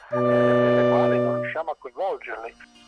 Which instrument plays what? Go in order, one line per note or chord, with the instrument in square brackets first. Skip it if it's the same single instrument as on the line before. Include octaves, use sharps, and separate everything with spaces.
[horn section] B2 D5